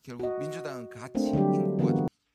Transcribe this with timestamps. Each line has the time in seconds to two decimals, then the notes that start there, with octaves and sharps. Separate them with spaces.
0.20 F#4 D#5
1.15 A3 A#3 C4 D4
1.33 D3 F#3 G3 G4
1.79 D3 E3 G#3 A#3 B3 F#4